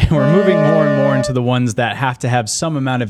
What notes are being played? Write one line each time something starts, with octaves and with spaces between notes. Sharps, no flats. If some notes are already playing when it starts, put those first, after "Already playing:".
G#3 D5